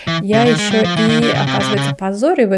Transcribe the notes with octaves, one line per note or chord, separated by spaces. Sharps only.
E3
C#3
D#3
G#3
G3
F3
E3
D#3
D3
C#3
C3
C3
C#3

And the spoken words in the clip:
я еще и, оказывается, позориваю.